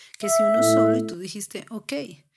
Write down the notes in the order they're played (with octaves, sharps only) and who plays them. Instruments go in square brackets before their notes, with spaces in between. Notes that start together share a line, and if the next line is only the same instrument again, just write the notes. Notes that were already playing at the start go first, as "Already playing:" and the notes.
[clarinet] E5
[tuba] A2